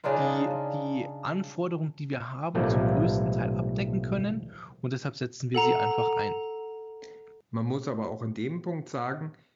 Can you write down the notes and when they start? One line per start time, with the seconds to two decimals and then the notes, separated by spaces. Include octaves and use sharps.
0.04 C#3 D4 D#4 F4
2.55 B1 A2 F3 G3 A3 A#3
5.54 A4 F#5 A#5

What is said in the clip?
die die Anforderungen, die wir haben, zum größten Teil abdecken können. Und deshalb setzen wir sie einfach ein. Man muss aber auch in dem Punkt sagen,